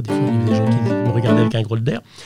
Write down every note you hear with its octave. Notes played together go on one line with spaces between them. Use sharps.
D3 G3 D4
A#2
A3 C4
A#2
G3 D4
F2
E3 A3 D4